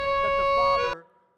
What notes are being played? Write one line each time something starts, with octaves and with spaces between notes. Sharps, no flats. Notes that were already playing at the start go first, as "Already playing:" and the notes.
Already playing: C#5
B4